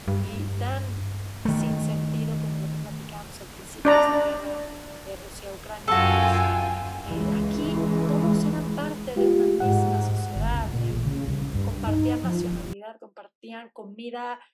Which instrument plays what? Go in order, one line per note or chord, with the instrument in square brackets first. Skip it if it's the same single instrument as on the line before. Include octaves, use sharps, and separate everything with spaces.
[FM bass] G2
[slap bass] D#3 A3
[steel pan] D4 D5 A#5
[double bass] F#2 [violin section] F4 G5 G#5 [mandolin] F#4 A4
[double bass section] C#2 E3 G#3
[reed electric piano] G#3 F4 G4
[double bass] G#2 [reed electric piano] F#5
[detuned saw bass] G1
C#2
A#2
A1
C#3
C2
G2
D#4
F3
E1